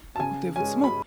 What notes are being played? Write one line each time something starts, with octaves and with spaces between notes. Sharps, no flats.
A5
C#3 G#5
G#3 C#4 G#5
B5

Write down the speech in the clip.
הכותב עצמו.